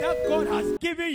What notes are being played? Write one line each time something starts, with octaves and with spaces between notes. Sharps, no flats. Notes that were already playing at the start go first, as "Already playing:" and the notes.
Already playing: B4 D#5
G#3 D4 F4 G#4
B3 D4 F#4